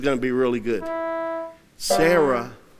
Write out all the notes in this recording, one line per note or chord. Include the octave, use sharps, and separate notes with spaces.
E4
G3 D5 F5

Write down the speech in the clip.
going to be really good. Sarah